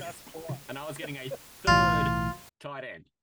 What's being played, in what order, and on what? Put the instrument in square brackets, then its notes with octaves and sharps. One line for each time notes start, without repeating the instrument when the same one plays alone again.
[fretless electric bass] B1 A2 E3 [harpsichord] F4